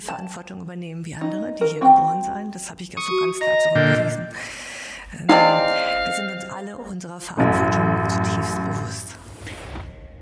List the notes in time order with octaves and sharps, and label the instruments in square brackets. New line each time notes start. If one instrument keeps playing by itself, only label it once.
[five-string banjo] A5
D#4
A#4
C4 F#4 G5
[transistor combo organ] C#6 D#6
[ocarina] F#4
[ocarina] D#5 [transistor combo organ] A#5
[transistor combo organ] A#2 D3 G5
[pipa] G#3 C4 D5 [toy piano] E4 [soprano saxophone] F5
[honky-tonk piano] A1 F#2 A2